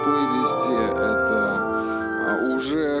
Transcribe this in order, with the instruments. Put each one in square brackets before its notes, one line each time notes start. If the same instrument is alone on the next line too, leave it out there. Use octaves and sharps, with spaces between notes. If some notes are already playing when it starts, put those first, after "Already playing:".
Already playing: [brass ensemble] D3 G3 D4 A4 [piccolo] D6
[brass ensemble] C3 E3 A#3
[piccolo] F6
[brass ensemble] A3 E4 G4
[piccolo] G6
F6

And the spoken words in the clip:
плейлисте, это а, уже